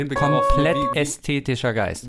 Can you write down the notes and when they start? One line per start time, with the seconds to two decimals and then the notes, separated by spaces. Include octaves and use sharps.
0.16 C#5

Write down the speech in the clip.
komplett auf, wie, wie, ästhetischer Geist.